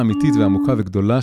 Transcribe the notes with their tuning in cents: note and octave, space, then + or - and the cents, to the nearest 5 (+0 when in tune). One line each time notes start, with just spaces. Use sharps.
D4 -35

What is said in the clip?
אמיתית ועמוקה וגדולה